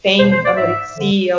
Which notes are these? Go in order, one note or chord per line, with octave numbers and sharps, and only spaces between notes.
E2 B2 C5
C5
D5
G#2 F3 E5
D3 F3